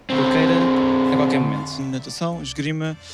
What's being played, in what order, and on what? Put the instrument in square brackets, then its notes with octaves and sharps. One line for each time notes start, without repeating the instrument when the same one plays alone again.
[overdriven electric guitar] D3 C4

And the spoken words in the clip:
que eu queira a qualquer momento. Natação, esgrima,